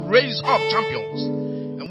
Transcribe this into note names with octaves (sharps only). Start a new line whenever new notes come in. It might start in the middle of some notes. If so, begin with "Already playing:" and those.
Already playing: D3 A3 E4
A4
D3 G#3 B3 D4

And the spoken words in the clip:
raise up champions. And